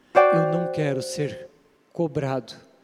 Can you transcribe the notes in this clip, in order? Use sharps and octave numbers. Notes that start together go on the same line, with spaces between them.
F#4 C5 D5 G5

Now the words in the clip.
eu não quero ser cobrado